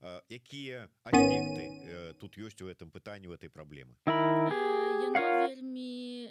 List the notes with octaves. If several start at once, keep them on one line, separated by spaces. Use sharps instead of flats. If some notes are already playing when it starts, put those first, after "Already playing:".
G#1 D#3 B3 C#4 D#7
D#3 E4 A#4 B5
G4 G#4
F4 A#4 C#5 F5 F#5